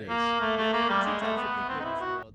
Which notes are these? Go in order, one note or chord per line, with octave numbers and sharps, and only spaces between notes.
A#3
A3
A3
A#3
G3
G#3
A3
B3
C4
D#4
E4
F#4